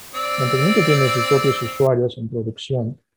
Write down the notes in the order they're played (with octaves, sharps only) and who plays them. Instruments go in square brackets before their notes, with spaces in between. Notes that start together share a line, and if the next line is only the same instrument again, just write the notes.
[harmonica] C4 D5 E6